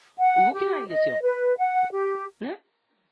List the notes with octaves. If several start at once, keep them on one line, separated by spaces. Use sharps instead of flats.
F#5
G4
D#5
B4
F#5
G4